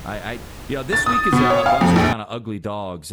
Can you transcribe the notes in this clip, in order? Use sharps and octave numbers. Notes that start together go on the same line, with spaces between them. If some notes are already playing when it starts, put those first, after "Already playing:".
A6
D#6
B2
C#5
F5
F2
A#1